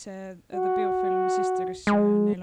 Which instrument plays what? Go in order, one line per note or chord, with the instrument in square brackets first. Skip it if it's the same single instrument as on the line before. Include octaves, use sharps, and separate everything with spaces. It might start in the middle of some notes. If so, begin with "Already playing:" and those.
[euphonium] F#4
[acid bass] G#3